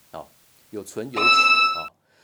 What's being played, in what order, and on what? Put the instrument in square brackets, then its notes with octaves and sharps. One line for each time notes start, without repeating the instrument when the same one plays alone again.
[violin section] E6